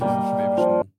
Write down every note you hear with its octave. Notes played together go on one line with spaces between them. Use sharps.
G3 A#3 D#5
F3